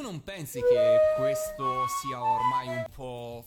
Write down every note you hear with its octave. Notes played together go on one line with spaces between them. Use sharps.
B4
D#5
C#6
A5
B5
E5